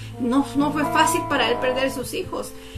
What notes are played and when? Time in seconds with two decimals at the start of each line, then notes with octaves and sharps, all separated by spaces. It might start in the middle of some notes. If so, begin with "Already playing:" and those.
0.15 A#3
0.82 E4 F5
1.30 G#2